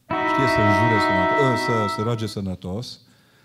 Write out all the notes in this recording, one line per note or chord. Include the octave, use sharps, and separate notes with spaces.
D#4 E4 F#4 E5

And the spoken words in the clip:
știe să înjure sănătos, ă, să se roage sănătos,